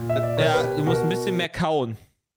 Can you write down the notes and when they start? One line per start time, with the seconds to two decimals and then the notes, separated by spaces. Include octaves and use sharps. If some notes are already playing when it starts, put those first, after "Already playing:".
Already playing: A#2
0.09 E5
0.23 D5
0.37 B2 A#4 C#5
0.54 G4 B4
0.87 B2 F#4 A#4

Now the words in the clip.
Das Ja, du musst ein bisschen mehr kauen.